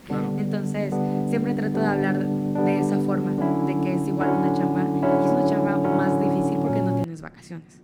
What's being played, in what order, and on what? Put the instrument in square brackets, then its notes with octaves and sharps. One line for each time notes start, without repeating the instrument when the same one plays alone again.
[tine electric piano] D3 G3 B3 D4
D3 G3 B3 D4
D3 G3 B3 D4
D3 G3 B3 D4
D3 F#3 C#4 E4
D3 F#3 C#4 E4
D3 F#3 C#4 E4
D3 F#3 C#4 E4
A#2 F#3 C#4